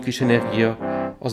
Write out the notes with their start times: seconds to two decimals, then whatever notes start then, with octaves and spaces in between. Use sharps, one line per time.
0.20 A1 A#2 C#3 F#3 G3 C5
0.79 G2 E3 C4